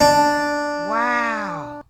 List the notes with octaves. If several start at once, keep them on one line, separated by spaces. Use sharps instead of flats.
D4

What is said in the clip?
Wow.